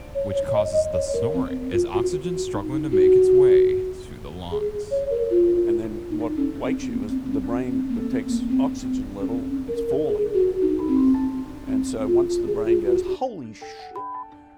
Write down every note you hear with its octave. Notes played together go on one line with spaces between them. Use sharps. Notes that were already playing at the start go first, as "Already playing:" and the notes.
C#5
C#5
D#5
D#5
C#5
A#4
C4
F4
F#4
F#4
D#4
D#4
F#4
G#4
C#5
A#4
F4
D#4
C#4
C4
A#3
C4
C#4
C4
C4
A#3
C4
A#3
C4
C#4
C4
C#4
A#4
A#4
G#4
F#4
D#4
C4
C4
F4
G#4
F4
F#4